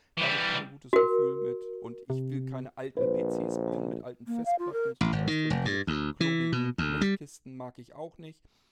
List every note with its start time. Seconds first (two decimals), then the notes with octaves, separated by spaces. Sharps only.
0.17 E3 G3
0.93 F#4 A#4
2.10 C3
2.97 A#1 B4 C5
4.27 A#3
4.45 F5
4.59 F4
4.73 A#4
5.01 A1
5.13 G#1
5.27 D#3
5.50 F1
5.65 G2
5.87 D2
6.20 E3
6.52 B2
6.78 D2
7.01 G3